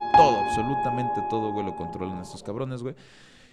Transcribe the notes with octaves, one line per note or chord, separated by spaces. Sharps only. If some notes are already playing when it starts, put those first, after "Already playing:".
Already playing: G#5
G#5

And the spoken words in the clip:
Todo, absolutamente todo, güey, lo controlan estos cabrones, güey.